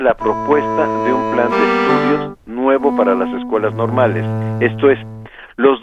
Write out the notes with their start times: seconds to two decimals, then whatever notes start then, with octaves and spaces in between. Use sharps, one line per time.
0.20 A2 E4
1.51 G3 A#3 B3
1.89 D3
2.76 B3
3.58 A2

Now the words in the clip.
la propuesta de un plan de estudios nuevo para las escuelas normales. Esto es, los